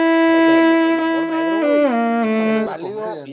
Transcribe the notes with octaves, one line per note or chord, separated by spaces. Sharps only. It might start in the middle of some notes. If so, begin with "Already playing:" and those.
Already playing: E4
E4
E4
D4
A#3
A3